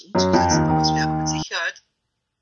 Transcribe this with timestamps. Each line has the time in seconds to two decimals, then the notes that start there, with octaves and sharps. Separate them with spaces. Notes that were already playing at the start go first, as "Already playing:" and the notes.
0.15 F#2 F#3
0.33 F2 F3
0.51 D#2 D#3
0.69 D#2 D#3